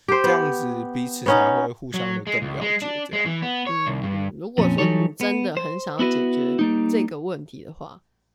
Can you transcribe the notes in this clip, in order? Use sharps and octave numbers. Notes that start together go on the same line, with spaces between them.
G4 C5
B3
B3 C#4 D#4
F#3
G#3
C#2
G#3
D4
G#3
E3
B3
C#5
C2
G2
F2 A#2 C#4
E3 F#3 G3 D#4 A4 C#5
B3
C5
B3 E4 F#4 B4
G3 A#3 D#4